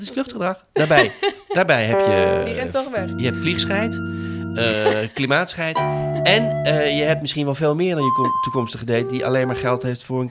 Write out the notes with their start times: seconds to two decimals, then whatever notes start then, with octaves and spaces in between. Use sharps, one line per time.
1.93 G3
2.97 G2 F3 A#3 E4 F6
5.75 D2 E5 G5 B5
7.99 C6
8.93 G4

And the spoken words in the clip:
het is vluchtgedrag. Daarbij, daarbij heb je. Die rent toch weg. Je hebt vliegscheid, eh, klimaatscheid. En eh, je hebt misschien wel veel meer dan je kom- toekomstige date... die alleen maar geld heeft voor een